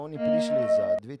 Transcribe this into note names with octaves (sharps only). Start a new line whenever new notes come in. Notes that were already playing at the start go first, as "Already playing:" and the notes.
A#3 D#5
A3